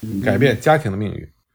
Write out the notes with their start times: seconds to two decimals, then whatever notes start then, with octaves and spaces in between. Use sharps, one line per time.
0.03 A2
0.12 G2
0.22 B2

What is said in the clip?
改变家庭的命运，